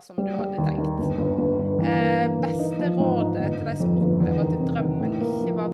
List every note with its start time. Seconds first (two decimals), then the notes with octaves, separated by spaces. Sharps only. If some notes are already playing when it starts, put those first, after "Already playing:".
0.18 G3
0.39 G3
0.58 D#2
0.78 D#3
0.99 G1
1.18 G1
1.38 G1
1.59 G2
1.79 E3
1.99 A#3
2.19 A#3
2.40 E3
2.59 D#4
2.79 F3
3.00 G#2
3.20 D#4
3.40 G1
3.60 G1
3.80 F2
4.00 G1
4.20 E2
4.41 D#3
4.60 C3
4.80 D#3
5.00 A2
5.20 A#3
5.41 F3